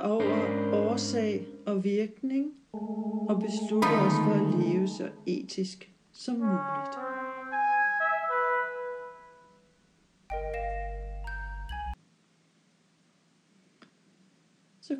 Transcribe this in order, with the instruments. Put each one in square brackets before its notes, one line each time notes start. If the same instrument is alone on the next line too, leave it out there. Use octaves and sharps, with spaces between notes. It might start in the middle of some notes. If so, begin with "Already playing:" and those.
[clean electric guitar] G#2 C#4 D4 A#4 C5 B5
[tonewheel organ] G#3 A3
[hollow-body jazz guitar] D3 D#3 A4 [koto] B3 D#4 F4 [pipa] B5
[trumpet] C#4
C4
G#5
E5
B4
[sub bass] G1 [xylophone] A#4 D#5 G5
[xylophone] F5 A#6 E7
A#5 G6
[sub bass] B1 [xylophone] G#5 G#6 F#7